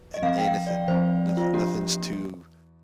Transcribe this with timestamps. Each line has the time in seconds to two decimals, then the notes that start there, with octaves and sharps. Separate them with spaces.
0.14 D#5
0.22 F3 C4 F5
0.38 G5
0.45 F5
0.67 D5
0.88 F3 C4 C5
1.37 F4
1.54 F3 A#3 D4 G4